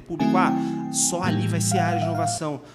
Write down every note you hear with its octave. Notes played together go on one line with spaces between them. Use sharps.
D#3 F#3 A3 C4 E4 G#5
G5
A2 E3 G3 A#3
F5
F#5
F5
E5
F5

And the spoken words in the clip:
público, ah, só ali vai ser a área de inovação.